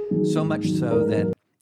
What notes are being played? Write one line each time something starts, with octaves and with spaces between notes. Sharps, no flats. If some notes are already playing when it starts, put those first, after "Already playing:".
Already playing: G#4
D#3 F#3
G#2
D#3 F#3
G#2 A#4
F#3